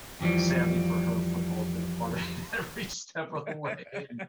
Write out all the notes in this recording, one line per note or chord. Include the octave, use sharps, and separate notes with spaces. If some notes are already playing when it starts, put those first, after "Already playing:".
F2 E3 F3 G3